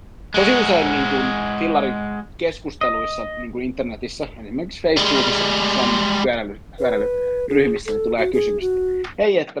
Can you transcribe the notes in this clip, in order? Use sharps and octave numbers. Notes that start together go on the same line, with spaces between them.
G#3 F#4
D#5
G3 G#3
B4
G#4
A4
F#4
G#4
F#4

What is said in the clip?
tosi usein niin fillari keskusteluissa niin kuin internetissä, esimerkiksi Facebookissa, Suomen pyöräily, pyöräilyryhmissä, niin tulee kysymys, että hei, että